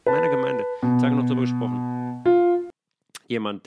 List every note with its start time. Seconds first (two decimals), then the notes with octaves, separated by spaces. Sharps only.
0.06 B4 A5
0.83 B2
2.26 F4